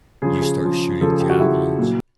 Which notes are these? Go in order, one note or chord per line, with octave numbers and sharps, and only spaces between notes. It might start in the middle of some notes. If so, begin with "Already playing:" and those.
C#3 F3 G#4
G#4
C#3 F3
C#3 F3 A4
G#4
G4
F#4
C#3 F3 E4
A#2 F#3